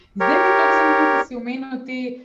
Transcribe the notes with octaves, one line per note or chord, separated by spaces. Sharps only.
G4 A#4 C#5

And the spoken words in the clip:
In zdaj mi je tako zanimivo, ker si omenil te